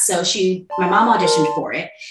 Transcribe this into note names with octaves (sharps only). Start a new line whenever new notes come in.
D5 A5 C6
A#4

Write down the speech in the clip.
So she my mom auditioned for it